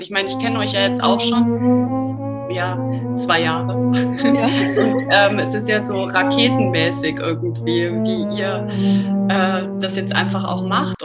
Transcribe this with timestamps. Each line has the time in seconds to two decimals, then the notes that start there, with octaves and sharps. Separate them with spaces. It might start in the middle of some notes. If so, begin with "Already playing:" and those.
0.16 A2 C4
0.74 B3
1.02 A#3
1.32 A2 A#3
1.60 B3
1.89 C4
2.18 C#4
2.46 A#2
2.74 C4
3.03 B3
3.33 B3
3.61 A#2
4.19 C#4
4.47 C#4
4.75 A#2 C4
5.04 C#4
5.33 C4
5.61 B3
5.90 A#2
6.19 C#4
6.47 C4
6.76 C#4
7.05 A#2
7.63 A#3
7.90 A3
8.20 A#2 G#3
8.77 G3
9.05 G3
9.34 A#2
9.91 G3
10.48 A#2 F#3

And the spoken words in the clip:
Ich meine, ich kenne euch ja jetzt auch schon, ja, zwei Jahre. Ja. und ähm, es ist ja so raketenmäßig irgendwie, wie ihr äh, das jetzt einfach auch macht.